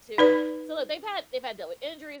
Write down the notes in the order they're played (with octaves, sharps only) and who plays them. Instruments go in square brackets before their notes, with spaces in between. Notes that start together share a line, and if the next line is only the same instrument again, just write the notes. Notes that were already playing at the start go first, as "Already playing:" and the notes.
[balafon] D#4 B4 D5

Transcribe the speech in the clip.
too. Mm-hmm. So look, they've had they've had to deal with injuries.